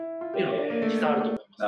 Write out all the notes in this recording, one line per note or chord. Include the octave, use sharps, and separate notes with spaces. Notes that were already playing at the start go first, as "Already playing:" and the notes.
Already playing: E4
F4
G4
G4
D4
A#3
A3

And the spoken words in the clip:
っていうのがえ実際あると思いますね。